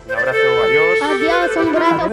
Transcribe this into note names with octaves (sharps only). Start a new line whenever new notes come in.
C5
D5
C5
A4
A4
G4
A4
B4
C5
A4
G4
E4
F4
E4